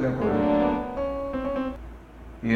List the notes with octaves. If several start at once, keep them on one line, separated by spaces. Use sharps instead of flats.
G#3
D3 F#3 A3 A#3 D4
B3
C#4
C4
C#4
C4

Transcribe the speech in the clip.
le ocurrió. Y